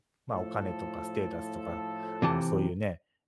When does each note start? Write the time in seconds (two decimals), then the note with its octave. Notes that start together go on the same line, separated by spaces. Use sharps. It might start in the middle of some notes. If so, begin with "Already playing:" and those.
0.30 A2 F3 A4
2.22 C3 E3 A5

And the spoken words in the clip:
まあお金とかステータスとか、あそういうね、